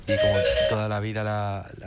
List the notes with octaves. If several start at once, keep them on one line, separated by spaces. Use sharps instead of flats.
C#5
D#5
B4
C#5
D#5